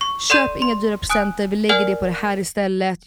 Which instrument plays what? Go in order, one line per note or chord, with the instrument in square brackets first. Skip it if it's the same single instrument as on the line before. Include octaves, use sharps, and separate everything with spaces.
[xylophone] C#6
A4 D5 F#5 C6 G6 D#7
C6
G#5 D#6 F#6 D7
A#4 D5 F#5 G#5 F6 G7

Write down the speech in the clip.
köp inga dyra presenter, vi lägger det på det här istället.